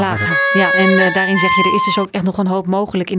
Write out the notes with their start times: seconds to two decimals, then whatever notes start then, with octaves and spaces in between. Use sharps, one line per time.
0.16 G#4
0.30 C#5
0.99 A5
1.36 C6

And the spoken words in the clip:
Lager. Ja, en daarin zeg je, er is dus ook echt nog een hoop mogelijk in